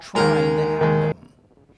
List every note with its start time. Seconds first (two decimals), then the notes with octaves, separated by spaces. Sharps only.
0.15 D#2 D#3 G#3 A#4
0.81 D#2 D#3 G#3